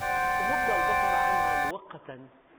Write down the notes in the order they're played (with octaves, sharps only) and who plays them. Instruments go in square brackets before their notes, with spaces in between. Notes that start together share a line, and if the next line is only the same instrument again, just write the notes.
[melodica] C5 D5 F#5 G5